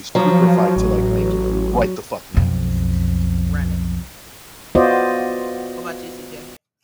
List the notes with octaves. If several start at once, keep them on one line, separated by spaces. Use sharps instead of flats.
F3 F#3
A1
B1 F2
B3 F4 F#4 C5 D5 D#5